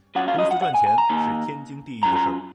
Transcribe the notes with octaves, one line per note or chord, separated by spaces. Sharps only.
F#3 C#4 F4 F#5
F5
D#5
F#5
F#5
G#5
G#5
A#5
D#3 A#3 D#4
F#3 C#4 F4 A#5
A#5